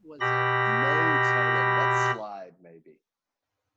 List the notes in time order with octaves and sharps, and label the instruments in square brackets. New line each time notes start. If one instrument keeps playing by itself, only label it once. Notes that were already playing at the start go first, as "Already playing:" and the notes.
[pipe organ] B2 G4 B5 A#6